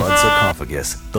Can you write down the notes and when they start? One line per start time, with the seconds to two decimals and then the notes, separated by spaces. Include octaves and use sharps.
0.08 D4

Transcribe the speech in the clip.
Og